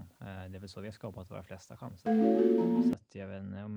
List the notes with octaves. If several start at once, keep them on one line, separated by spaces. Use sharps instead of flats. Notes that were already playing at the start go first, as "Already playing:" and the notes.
A3 A4 F5
C#4 E4 F#4 C#5
A#3 F4 F#4 A4
F3 A#3 A#5
B3